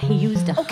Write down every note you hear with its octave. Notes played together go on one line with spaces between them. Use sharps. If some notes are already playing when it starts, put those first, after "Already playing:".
C#3
D3
F3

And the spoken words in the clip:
He used a highlight.